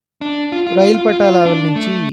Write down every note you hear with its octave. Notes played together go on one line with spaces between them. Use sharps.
D4
F4
F4
F4
F4
F4
F4
D4
A3